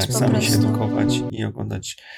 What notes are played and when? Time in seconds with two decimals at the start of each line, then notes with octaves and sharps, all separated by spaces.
0.08 B2 B3 D4
0.20 C3
0.30 B2
0.41 A2
0.74 B3 D4
1.07 B2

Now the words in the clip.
Tak, po sami prostu. się edukować i oglądać